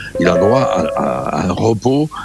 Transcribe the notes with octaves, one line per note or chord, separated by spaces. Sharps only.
C5
E5
C#5